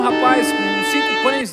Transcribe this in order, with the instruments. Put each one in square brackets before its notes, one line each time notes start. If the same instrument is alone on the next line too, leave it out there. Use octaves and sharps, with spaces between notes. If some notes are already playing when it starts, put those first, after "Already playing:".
Already playing: [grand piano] F#4 G4
[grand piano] D#4 [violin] A4
[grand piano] D4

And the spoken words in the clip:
rapaz com cinco pães